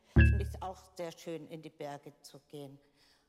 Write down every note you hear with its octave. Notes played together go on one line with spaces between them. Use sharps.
D2 A2 G6 G#6 E7